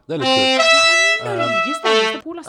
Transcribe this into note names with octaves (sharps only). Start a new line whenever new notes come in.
C4
E5
E5
A3